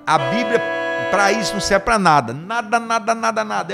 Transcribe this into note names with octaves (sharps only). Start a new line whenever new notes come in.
B3 E4 C#5